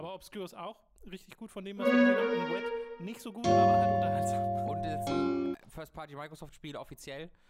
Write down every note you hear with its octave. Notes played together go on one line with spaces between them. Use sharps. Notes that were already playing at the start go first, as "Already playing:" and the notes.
B3 C#5
A#4
D#2 G#2 G3 F4 C#5
G3 C#4 F4